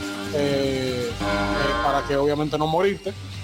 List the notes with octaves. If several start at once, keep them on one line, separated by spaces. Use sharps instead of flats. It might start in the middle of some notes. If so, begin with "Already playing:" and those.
Already playing: G2
G2
A#2